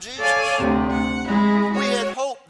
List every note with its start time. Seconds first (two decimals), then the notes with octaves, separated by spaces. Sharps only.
0.17 A4 C#5 D5 F5 G#5
0.58 D2 C3
0.91 F#5
1.27 G#3 E4
1.73 F#4 C#5